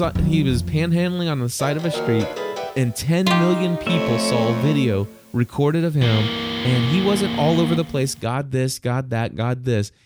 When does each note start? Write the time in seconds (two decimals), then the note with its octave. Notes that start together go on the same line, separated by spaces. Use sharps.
0.04 F2
0.15 F2 F#3
0.50 F2 E3
1.60 F4 G4 A4 A#4 D#5
1.79 G3 B3 D4
1.94 D#3 F3 F#3 A#3 A#4
2.20 D4 D#4 F4 A4 B4 C#5
2.36 G3 E4 G#4 A4 B4
2.56 G4 B4 E5 F#5 G5
3.26 D#4 F4 G4
3.87 F2 A3 C#5 E5
6.01 E3 A#3